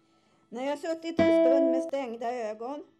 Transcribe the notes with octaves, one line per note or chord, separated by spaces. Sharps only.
E4